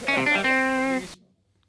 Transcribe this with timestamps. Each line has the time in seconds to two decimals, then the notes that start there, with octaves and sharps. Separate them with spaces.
0.08 C#4
0.17 C3
0.26 D4
0.35 G3
0.44 C4